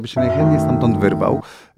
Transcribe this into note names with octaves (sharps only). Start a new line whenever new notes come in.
F#2 E5
D#3 A3